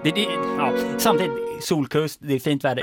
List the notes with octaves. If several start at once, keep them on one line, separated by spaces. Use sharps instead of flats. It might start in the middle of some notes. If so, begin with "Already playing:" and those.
Already playing: F#3 A#3 C#4
C#5
B4
A#4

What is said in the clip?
det, det, ja. samtidigt, solkust, det är fint väder.